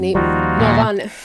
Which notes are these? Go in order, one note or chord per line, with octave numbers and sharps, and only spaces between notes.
D#2 F3 G3 D#4 F4 F#4
A#2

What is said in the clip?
niin no vaan